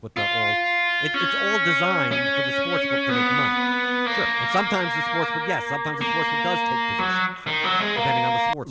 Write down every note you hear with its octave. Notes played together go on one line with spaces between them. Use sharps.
F4
C#4
C#4
B3
A#3
A#3
F#3
D#3
F#3
G#3
A#3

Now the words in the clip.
what the all. It, it's all designed for the sports book to make money. Sure. And sometimes the sports book, yes, sometimes the sports book does take positions, depending on the sports